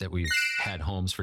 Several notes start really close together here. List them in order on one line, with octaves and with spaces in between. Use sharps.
A#6 C7 F#6 E7 D7